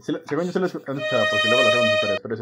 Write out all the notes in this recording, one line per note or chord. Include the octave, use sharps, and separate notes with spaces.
D#5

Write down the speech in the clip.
Según yo se lo han escuchado, porque luego las hago en mis historias, pero es